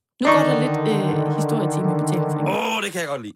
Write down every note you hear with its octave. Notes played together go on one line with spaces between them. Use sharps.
D3 D#3 D4 D#4 C#6